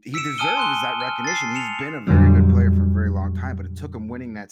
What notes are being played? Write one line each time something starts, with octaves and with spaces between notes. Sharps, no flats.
E6 B6 C#7 D7 E7
G#5 A5 D#6 F6 D#7 G7
C6 F#6 G7
F6
A6 C7
C#7 E7 F7
F2 A#2 D3 F#3 G3